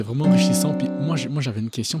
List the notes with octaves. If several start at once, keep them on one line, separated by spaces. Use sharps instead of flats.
F#3 C4 D4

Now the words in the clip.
vraiment enrichissant. Puis moi, moi, j'avais une question